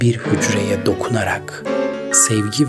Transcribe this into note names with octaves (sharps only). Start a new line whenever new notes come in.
D3 D#3 F3 G#3 A3
E3 A#3 B3 C#4
F#4
A3 C4 C#4 G4 C5 C#5
C#4
D6 E6 F6 G6 A#6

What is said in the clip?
bir hücreye dokunarak sevgi